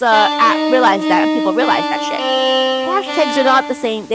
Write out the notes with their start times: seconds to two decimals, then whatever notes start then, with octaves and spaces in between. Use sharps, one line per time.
0.11 D4
0.41 D#4
1.00 D#4
1.59 D4
2.18 C4
3.06 D4